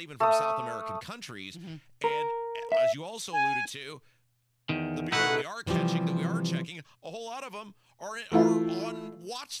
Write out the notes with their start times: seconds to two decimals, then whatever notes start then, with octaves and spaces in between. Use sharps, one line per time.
0.20 A3 D#6
2.04 A#4
2.72 E5
3.33 G#5
4.69 E2 D#3
5.12 B2 A3 D#4 E4 B4 F#5
5.66 C3 E3 F3 G3 G4
8.32 E3 A3 E4 F4